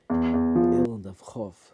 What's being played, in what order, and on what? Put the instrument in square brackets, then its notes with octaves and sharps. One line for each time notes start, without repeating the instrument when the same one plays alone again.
[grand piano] E2
E2
F3